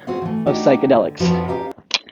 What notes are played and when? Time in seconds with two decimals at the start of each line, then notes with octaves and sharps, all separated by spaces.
0.07 C4 F4 F#4 G#4 F5
0.22 E3 A3
0.46 D4 D#4 F#4 G4
0.95 D3
1.20 F2 F3 F#4 B4 C5
1.48 C#4 G4 F5 A#5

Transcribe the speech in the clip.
of psychedelics.